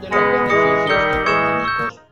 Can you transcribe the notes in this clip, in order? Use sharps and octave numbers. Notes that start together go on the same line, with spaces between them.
G#3 B3 D#6 A#6 C#7
E3 G#3 D#6 A#6 C#7
D#3 G3 E6 G6 C#7 G7
E3 G#3 C#6 E6 G#6 C#7 E7
C#6 E6 G6